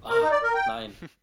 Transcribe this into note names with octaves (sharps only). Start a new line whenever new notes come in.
A#4
D#4
D5
A#4
G5